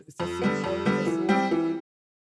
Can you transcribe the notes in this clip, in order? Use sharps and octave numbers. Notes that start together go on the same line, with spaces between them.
F2
D3 G3 B3
F2
D3 G3 B3
E3
G3 C4 G4
E3